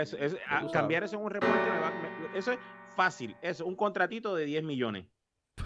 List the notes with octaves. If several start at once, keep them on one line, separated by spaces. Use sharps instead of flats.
A#4
E4
A#2 F#3 G3 A3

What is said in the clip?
Eso, cambiar eso en un reporte me va. eso es fácil. Eso, un contratito de 10 millones.